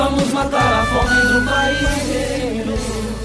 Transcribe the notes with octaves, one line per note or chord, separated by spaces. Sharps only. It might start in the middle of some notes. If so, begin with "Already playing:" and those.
D5
F#6
G6